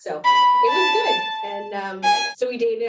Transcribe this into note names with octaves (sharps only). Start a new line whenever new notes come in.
B5
A5
G#5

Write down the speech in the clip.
So it was good, and um, so we dated.